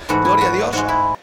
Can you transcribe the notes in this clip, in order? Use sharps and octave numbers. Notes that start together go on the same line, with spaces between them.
G#2 E3 A3 F#4
E4
F#4
G#2 G#3 F#4
E4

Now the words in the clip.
gloria a Dios.